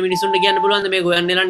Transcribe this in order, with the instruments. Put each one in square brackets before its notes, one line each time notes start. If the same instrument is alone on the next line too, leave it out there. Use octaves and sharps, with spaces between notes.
[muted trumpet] A5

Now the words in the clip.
මිනිසුන්ට කියන්න පුළුවන් මේ ගොයන්නලා